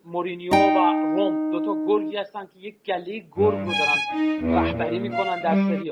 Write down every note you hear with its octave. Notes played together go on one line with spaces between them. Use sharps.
D#4 G5
G2
G#5
D#4
E2
A#2
F5
G3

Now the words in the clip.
مورینیو و روم دوتا گرگی هستن که یک گله گرگ رو دارن رهبری می‌کنن در سری